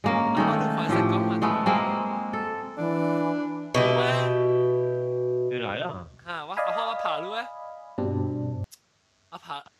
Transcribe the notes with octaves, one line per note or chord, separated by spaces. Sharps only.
G#3 A#3 C#4
D#3 G#3 A3
A2 F3 G4
G#3 A3 B3
G#3 A#3 C4
A4
E3 D4
B2 E4 G4
D5 D#5 F5 G#5 B5
G2 B2 G3 C4 D4